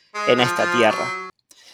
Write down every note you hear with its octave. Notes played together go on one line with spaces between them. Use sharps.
G#3
F3
F3
F#3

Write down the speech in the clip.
en esta tierra.